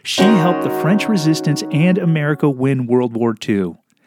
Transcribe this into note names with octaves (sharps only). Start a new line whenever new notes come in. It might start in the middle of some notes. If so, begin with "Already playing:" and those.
D#3 G#3 C#4 D#4 F#4